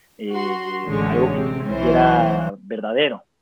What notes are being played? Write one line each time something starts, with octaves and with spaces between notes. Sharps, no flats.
F#4 C6
A1 D3 G#3 C#4 C#5
C3 C4
B1 E3 C#4 C5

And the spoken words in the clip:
eh, algo que se sintiera verdadero